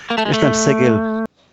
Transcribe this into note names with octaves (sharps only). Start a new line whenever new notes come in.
A#3
A3
G#3
A3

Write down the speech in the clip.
יש להם סגל אה,